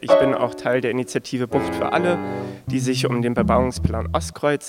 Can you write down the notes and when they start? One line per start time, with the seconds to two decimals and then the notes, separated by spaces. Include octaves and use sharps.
0.08 D4 F#4 C#5 D#5 E5
1.52 F2 A2 G#4
1.93 G2 A#2
2.23 B2
2.67 C3
3.38 A#1 D#2 F3 G#3
3.76 E2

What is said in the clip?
ich bin auch Teil der Initiative Bucht für alle, die sich um den Bebauungsplan Ostkreuz